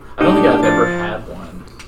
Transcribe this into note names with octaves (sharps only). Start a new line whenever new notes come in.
A2 D4 D#4 G4
F3 A6